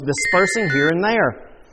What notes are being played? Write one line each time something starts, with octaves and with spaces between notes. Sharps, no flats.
C7
A#6
A6
F#6